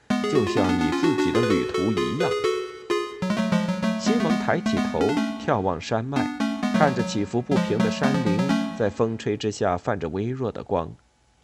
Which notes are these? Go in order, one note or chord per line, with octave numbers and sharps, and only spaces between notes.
G#3 B3
G#4
F#4
F4
B3 D4
C#4
B3 D4
B3 D4
C#4 F4
D4 F#4
D4 F#4
F4 G#4
B4
F#4 A4
F#4 A4
F4 G#4
G#4 B4
G#4
F#4 A4
F4 G#4
F#3
G#3
F#3 A3
F3 G#3
F#3
F#3 A3
G#3 B3
A3
G#3 B3
A3
G#3 B3
C#4
D4
A3 C#4
B3 D4
A3 C#4
G#3 B3
F#3 A3
F3
F#3
F#3
F#3
F3 G#3
F#3 A3
G#3 B3
F3
F3
F#3
A3 C#4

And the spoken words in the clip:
就像你自己的旅途一样。西蒙抬起头，眺望山脉，看着起伏不平的山林在风吹之下泛着微弱的光。